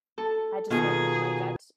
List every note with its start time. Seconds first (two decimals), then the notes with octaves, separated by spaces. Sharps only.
0.18 A4
0.70 B2 D#3 F4 G#4